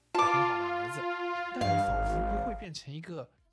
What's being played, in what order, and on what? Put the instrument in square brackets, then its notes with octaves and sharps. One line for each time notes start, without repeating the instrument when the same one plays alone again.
[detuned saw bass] F4 [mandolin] A5 D6
[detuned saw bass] G2 [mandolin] F5
[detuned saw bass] G#1